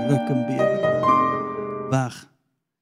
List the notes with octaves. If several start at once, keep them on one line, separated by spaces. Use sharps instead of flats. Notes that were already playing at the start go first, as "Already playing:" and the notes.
Already playing: A#3 D4 G5
D4
D4
G3 D#5
F1 D#5
C6
C3 D6
G#3
G#3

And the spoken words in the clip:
ruk en bewe daar weg